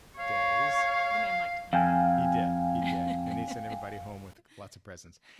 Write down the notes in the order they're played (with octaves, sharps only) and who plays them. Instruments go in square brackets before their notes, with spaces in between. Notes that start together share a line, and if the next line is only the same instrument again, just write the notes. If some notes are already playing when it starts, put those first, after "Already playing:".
[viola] C#5 [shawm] F5
[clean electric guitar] F2 [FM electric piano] F5 G5 G#5